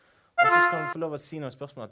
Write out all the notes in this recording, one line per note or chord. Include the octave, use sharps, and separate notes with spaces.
F5
A4
F4